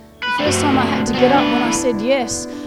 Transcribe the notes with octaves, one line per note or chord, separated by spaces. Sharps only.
B4
A3 C4
C4 F#4
A3 B4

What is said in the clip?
The first time I had to get up when I said yes,